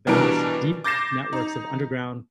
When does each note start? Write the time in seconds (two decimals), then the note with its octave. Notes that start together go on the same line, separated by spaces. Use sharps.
0.07 B2 E3 G3 D4 A#4 D7
0.84 D6 G6 A6 A#6 C7 E7
1.33 D#4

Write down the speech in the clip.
vast, deep networks of underground